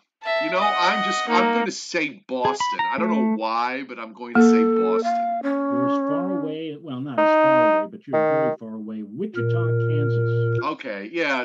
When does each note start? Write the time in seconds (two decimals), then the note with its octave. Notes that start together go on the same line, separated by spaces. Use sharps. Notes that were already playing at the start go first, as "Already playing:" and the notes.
0.22 E5 A5
0.58 D#5 F#5 D#6
1.29 A#3 D#4
2.45 G#4
2.60 B5
2.79 A#5
2.98 A3
4.35 A#3 A4
5.04 F5
5.43 C#4
7.18 D#4
8.13 D#3
9.36 A#2 A#4